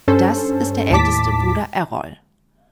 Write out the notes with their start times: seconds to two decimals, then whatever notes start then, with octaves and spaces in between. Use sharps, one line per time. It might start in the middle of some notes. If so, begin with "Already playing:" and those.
0.08 G2 C#4 A4 C5
0.91 D#2 A2 A5 D6 B6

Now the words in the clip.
Das ist der älteste Bruder Errol.